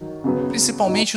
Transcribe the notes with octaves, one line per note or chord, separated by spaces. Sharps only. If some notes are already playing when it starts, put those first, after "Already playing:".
Already playing: D#3 F#3 D#4
C#3 F#3 B3
F#3 D#4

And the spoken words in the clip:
principalmente